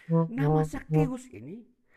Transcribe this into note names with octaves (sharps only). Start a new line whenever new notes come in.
E3
D3
D#3
D#3